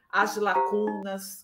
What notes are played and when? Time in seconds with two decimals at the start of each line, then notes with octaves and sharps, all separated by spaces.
0.22 D#4
0.54 G4 C5 F5 A#5
0.87 D#4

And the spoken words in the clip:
as lacunas